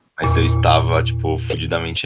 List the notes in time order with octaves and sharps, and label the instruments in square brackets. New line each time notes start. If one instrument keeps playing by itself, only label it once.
[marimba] E2 A#2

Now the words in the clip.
mas eu estava, tipo, fudidamente